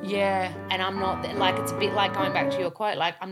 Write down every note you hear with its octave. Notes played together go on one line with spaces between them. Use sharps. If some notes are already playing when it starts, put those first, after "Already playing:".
Already playing: F3 D4 D5
G2
G3
E2
A2 C#4 C#5
G3
C#3 D4 D5
C#4 C#5